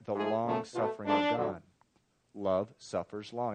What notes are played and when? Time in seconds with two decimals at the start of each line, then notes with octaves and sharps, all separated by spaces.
0.14 G#2 F3 A3 G#4
0.45 F#2 C#3 F3 A3
0.75 B2 F4
0.79 A3
1.05 G#2 F3 A3 D4
1.35 F2 D3 F#3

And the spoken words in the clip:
The long suffering of God. Love suffers long.